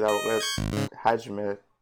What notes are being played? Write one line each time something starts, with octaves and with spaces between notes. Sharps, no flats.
D#5
C#6 G6 G#6
G#1
G#2 C#3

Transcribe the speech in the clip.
در واقع حجم